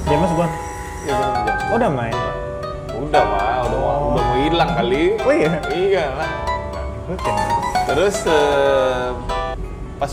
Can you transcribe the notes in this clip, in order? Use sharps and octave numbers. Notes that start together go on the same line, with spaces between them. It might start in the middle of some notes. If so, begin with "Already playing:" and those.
D#4 G#4 B4 E5
G#4 C5 D#5 F5
F5
F#5
G5
G5
F#4 B4 D5 E5
D#5
E5
D#4 G4 C5 F#5
G5
F#5
E4 G#4 B4 D5
F5
E5
G4 C5 D#5 E5
F5
F5
F#5
E4 A4 D5 G5
B5
C#6
C6
D#4 G#4 C#5 B5
A5
A#5
B5
F#5
F5
E5
D#4 G#4 B4 E5
F#5
F5
D#5
G4 B4 D5 E5